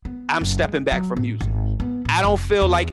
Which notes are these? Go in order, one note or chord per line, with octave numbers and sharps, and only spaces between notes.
B3
F#1
G#3
F#3
A2
G#1
B3
A2
F1
E2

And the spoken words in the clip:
i'm stepping back from music. I don't feel like